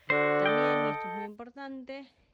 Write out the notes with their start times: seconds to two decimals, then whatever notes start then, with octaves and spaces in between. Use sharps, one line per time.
0.10 D3 F#4 C5
0.46 A4 D#5 G5